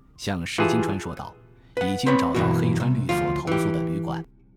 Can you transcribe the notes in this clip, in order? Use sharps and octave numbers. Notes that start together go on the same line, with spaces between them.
E3 F4 G4 G#4 A5
B4 F#5
C4 B4 C#5 B5
B1 G2 B2 E3 A#3 F#4
C2
D2 F3 F4
E3 G4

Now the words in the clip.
向石金川说道：“已经找到黑川律所投诉的旅馆。